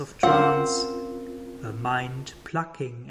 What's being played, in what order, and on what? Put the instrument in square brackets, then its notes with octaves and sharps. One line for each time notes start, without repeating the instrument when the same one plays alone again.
[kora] C4 [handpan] C#4 A#4 F5 [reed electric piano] F4 [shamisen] F#5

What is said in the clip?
of trance a mind plucking